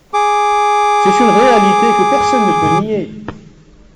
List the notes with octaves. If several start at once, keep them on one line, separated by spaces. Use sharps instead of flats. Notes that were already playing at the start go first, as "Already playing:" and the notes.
G#4 D6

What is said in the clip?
C'est une réalité que personne ne peut nier.